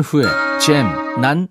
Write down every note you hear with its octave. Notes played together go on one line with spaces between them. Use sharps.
C#4 D#4 F6